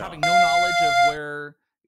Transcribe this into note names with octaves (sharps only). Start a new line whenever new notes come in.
F5